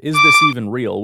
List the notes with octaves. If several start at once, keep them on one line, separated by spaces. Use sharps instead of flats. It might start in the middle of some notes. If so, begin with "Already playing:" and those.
D6